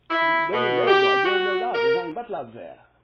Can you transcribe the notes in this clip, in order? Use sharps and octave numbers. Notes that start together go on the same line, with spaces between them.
E4
B2
G4
F#4
A#4